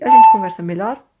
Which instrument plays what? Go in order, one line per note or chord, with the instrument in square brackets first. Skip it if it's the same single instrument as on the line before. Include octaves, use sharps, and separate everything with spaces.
[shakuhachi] A5